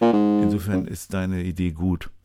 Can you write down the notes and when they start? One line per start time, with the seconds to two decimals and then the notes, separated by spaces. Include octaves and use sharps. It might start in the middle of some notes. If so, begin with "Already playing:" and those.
0.01 A#2
0.13 G#2
0.73 F#2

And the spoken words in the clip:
Insofern ist deine Idee gut.